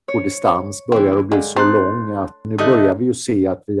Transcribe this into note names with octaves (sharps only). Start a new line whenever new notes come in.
C#5
D3 E3 C4
G2 D3 G#3
A2 C4 D#4 C5 A5 C6 F#6
D3 G3 A3 D#4 D#5 F#6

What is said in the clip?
på distans börjar att bli så lång att nu börjar vi ju se att vi